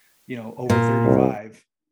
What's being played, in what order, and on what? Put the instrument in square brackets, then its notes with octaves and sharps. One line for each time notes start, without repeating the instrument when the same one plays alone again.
[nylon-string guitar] A#2
[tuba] C2